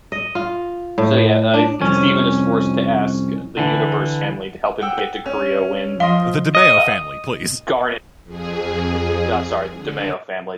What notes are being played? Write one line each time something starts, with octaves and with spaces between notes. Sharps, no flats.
D#5
F4
A2
D4
C2 F2 C#4
D3 E3
F#5 G5 E6
C#4
F3 D#5 F5 C6 G7
D#5
F2 G#4
D3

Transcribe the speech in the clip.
so yeah, uh, Steven is forced to ask the Universe family to help him get to Korea when The DeMayo family, please. Garnet. The, uh, sorry, the DeMayo family.